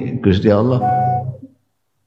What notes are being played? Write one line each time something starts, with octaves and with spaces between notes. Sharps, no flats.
F#5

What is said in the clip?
Gusti Allah.